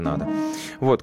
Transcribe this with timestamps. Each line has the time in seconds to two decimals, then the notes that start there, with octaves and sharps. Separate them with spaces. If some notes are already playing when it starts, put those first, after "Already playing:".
0.05 C#4
0.10 D#3
0.15 G3
0.20 A3
0.25 D#4